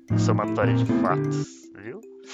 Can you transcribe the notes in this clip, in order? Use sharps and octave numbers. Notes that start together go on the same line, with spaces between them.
A2 F3 D#4
A3 E4
A#2 C4 A#4
A3 B3 C4 E4 A4
D3 G4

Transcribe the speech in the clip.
O somatório de fatos, viu?